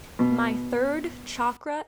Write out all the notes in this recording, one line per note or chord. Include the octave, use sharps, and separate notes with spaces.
B2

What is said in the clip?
my third chakra